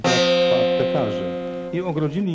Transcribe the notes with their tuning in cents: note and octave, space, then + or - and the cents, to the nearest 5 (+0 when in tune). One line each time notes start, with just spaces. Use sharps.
F3 +30 C4 +0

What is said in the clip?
Bractwa Aptekarzy i ogrodzili